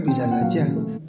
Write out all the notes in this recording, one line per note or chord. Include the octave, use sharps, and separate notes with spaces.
C4 G5
G5
A#2
F#5
F#3 F5
C#3
A3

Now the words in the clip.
bisa saja